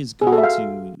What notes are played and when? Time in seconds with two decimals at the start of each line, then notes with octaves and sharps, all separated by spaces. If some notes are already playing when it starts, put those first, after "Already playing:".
0.21 G#4
0.27 F#4
0.32 A4
0.38 E5
0.43 F5